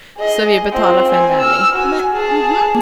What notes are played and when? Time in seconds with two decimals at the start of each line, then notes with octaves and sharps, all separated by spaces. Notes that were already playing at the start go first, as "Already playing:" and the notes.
0.18 G#4 D#5
0.72 C4 F4
1.08 C4 G#5
1.41 E6 F6
1.76 F#4 G#5
2.13 G#4 A5